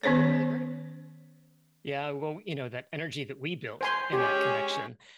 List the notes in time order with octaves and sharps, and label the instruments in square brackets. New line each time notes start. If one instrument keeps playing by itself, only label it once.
[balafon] D#3 B3 C#4 C5 C#5
[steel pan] C5 G#5 C6
[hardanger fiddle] G#3 C#4 [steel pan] G4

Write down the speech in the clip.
going to be really great yeah well you know that energy that we built in that connection